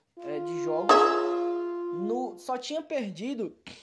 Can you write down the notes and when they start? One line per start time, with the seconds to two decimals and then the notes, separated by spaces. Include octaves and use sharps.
0.18 F4
0.89 G#4 C#5 E5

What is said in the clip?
é, de jogos, no, só tinha perdido